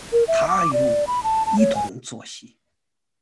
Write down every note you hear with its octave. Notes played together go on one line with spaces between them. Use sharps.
A#4
E5
D6
D5
B5
A5
A5
C#5
G#5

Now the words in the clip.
他与我一同坐席。